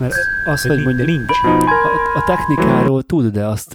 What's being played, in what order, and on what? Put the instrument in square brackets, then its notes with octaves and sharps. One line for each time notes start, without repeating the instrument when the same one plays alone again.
[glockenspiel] G6 G#6
[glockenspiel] B5 [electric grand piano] D7
[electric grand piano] B2 F3 D#4
[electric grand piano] A#4 G#5 [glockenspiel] C6 G#6
[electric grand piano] E3 F#3 A3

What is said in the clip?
Mert az, hogy, mondja, nincs. A, a technikáról tud, de azt...